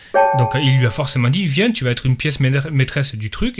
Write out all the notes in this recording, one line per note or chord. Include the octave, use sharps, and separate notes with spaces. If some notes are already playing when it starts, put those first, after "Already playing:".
G#4 C#5 G5 A5